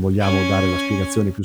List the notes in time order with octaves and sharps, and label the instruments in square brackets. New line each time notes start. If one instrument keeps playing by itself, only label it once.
[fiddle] C#4 G#5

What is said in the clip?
vogliamo dare la spiegazione più